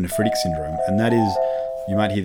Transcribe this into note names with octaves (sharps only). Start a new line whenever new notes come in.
E5
D#5 F#5
F#5
C5 E5
A5
G5
F#5
C5 E5
C5 E5